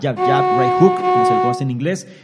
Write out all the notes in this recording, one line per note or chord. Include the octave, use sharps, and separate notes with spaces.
F#4
F#4